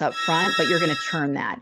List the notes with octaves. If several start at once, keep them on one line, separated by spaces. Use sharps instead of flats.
E6 G#6 A#6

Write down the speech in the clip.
up front, but you're going to churn that